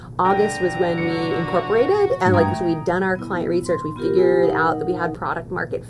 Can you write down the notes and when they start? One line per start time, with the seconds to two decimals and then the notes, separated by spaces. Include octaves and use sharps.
0.25 D3 G5 A#5
0.97 G1 F#4 C#7
2.34 A3 G5 A#5 D#6 G#6
3.15 B3 E4
3.65 C6
3.96 B3 F4 G4 A#4
4.16 E4 G4 G#5 B5
4.43 D#4 A#4 F#5